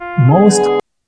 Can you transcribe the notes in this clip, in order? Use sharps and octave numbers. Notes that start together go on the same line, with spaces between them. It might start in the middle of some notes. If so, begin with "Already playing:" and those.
Already playing: F4
D3 G#3 B3 G#4